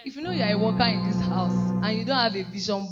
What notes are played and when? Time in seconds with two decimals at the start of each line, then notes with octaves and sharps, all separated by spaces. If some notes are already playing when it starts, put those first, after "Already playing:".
0.22 B1 F3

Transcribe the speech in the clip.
If you know you're a worker in this house and you don't have a vision